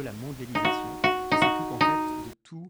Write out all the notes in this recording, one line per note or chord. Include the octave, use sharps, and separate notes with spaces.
D#4
F#4
F#4
D#4
F#4
D#4